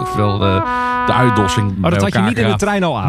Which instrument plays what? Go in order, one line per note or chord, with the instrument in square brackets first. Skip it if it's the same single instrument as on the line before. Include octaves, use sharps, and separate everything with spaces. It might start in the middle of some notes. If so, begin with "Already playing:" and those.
Already playing: [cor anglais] F#4
E4
B3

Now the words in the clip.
Oftewel de, de uitdossing. Maar Oh, dat had je niet in de trein al aan?